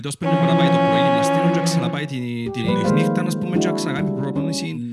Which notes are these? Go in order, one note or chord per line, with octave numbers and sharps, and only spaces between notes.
E3 F3 C#4
G4
F3 G3 B4
D#3 G#3 A#3 C5 F5
G#3 D4 E4 F#4
G3
C#4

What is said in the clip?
Τόσο πέντε μπορεί να πάει το πρωί γυμναστήριο και να ξαναπάει την, την νύχτα, να πούμε, και να ξανακάνει προπόνηση.